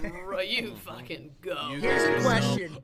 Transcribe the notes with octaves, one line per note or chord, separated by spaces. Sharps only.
E4 F#4 G#4 A#4 C#5 D5
B2 G3